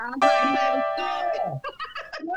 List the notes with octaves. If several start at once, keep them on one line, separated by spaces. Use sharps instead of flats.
D5 E5 G5 D6